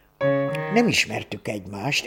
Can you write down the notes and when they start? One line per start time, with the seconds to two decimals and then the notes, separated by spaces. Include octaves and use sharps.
0.21 C#3 C#5
0.51 D#3